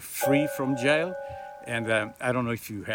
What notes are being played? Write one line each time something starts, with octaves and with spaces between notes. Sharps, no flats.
C#5 D5 G5 G#5 F#6 G6